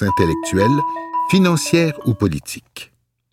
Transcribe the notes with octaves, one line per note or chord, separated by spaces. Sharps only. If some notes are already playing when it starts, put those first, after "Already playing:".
B5
E4
E5
B5
B5
E5
B5
G#5
D4
D5
D5
C#6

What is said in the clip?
intellectuelle, financière ou politique.